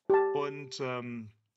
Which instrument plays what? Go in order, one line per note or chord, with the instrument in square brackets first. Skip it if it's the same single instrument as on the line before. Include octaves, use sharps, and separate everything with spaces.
[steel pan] G4 A5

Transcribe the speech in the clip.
Und ähm,